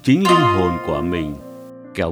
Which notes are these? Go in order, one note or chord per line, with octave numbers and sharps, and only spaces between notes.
F4 D#5